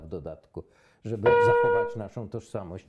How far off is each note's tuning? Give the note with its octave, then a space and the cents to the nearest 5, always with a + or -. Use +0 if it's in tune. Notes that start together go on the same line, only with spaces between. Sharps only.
A#4 +40